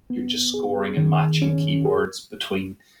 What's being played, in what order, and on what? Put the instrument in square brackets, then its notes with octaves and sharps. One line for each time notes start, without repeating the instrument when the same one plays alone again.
[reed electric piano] B3
G#4
D#3
C#4
G#4